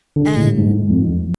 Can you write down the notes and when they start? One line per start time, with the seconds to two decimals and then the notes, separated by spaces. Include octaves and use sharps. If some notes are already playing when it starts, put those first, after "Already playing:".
0.16 D3
0.37 A2
0.58 G#2
0.90 F2